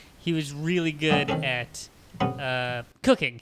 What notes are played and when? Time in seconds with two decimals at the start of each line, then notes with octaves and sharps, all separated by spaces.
1.10 G#3 A#3 B3 C#4
1.28 D#3 C4 C#4 A4
2.21 G2 C3 A3 B3 C#4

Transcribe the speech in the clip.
he was really good at uh, cooking.